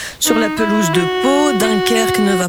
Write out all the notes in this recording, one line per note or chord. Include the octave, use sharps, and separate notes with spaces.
D#4
E4
F#4
F#4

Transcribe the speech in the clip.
sur la pelouse de Pau. Dunkerque ne va